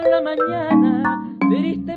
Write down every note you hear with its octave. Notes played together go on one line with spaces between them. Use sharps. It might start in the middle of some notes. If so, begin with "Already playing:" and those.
C5 E5
B4 D5 E6 G6
G3 A#3 C#4 D#4
A#5 C#6 D6 F#6 A6
F#3 G3 C#4